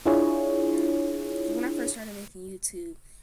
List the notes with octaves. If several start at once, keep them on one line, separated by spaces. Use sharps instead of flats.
D4 E4 F4 G#4 C#5